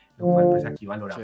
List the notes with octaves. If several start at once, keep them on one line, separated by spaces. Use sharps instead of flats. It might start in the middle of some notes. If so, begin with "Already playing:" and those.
D2 D3 F3